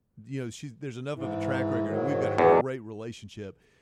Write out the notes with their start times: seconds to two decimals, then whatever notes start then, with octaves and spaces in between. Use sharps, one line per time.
1.13 G#2 E3
1.87 G#2 D#3 F#3
2.38 E2